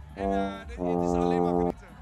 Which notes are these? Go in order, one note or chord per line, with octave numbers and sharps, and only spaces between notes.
G2
F2